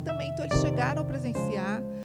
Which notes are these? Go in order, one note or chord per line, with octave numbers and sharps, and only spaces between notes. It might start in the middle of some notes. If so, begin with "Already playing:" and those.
Already playing: F2 C3 D#3
E5
F2 C3 D#3 D5
D2 C#3 F3 G#3 C5